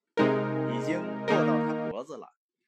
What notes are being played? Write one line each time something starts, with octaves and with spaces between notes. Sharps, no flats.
C3 G#3 D#4 A#4
D#3 A#3 D#4 A#4